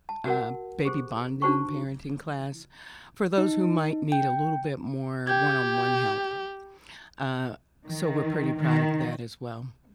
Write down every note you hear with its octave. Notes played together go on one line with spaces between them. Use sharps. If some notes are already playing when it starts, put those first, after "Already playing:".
A5
F#4 A#4 F#5
G4 G#4 C5
D4 D#4 F#4 C5 A5 C#6
D#4
G5
G4 G5 G6 G#6
D#3
D#3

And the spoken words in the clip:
uh, baby bonding parenting class for those who might need a little bit more one on one help. Uh, so we're pretty proud of that as well.